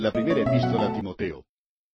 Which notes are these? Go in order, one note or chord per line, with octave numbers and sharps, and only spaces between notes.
A3 D#5
C#4 C#5
B2 E5
F#3 F#5
A3 A5